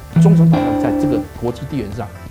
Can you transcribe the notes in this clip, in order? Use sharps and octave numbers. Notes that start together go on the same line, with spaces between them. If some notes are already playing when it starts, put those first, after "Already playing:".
E3
D4 E4 C5 D5 G5